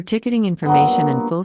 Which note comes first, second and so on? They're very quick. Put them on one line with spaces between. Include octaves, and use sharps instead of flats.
G2 B3 F#3 A#2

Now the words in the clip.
ticketing information and full